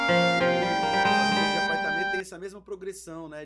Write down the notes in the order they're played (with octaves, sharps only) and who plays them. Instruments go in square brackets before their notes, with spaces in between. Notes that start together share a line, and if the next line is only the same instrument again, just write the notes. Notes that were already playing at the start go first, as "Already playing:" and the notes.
Already playing: [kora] A#3 C#4 [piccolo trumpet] F5
[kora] F3
[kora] F3 [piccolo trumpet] G5
[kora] G3
A#3
G3
[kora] G#3 [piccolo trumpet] G5
[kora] G3 G#3
[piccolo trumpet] G5